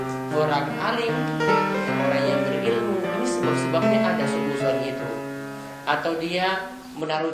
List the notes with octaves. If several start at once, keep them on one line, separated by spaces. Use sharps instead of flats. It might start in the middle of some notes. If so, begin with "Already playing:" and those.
Already playing: C3 G4
D#3
A#3
D#3
A#4
G3 A4
C5
C3
C#5
C#5
G3 D5
A#2
F3 D5
C3
A3 E5
C#3
C#3 E5
C#3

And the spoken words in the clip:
orang alim, ya, orang yang berilmu, ini sebab-sebabnya ada suuzon itu atau dia menaruh